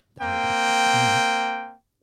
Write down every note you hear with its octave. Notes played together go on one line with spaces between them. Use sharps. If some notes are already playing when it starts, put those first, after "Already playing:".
A#3 C4 G5